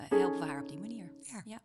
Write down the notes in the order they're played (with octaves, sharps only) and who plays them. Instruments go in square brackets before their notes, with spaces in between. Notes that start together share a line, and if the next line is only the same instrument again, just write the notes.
[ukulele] C#4 D#4 G#4 A4